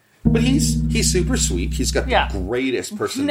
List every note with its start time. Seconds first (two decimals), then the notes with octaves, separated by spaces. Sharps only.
0.25 B1 D#3 A3 A#3